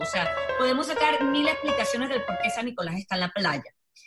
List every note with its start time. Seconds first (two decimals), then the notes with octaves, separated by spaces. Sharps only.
0.01 E5
0.13 C#5
0.25 E5
0.37 C#5
0.49 C5
0.96 A#4
1.21 C5
1.45 C#5
1.68 C#5
2.16 C#5
2.28 F5
2.40 F5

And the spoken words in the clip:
O sea, podemos sacar mil explicaciones del por qué San Nicolás está en la playa.